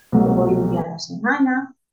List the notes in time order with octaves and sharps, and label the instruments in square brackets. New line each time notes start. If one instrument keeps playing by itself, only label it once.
[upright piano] C2 B2 F#3 A3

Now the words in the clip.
yo voy un día a la semana,